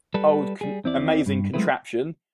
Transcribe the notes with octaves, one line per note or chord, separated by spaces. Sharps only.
G3 A4 B4
G3 G#4
E2 C4 E4 D5
G2
F#3 G#3 A3 C4 E4 B4